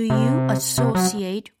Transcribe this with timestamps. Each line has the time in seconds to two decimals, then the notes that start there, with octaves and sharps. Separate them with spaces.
0.10 C3
0.78 C3
0.95 F#3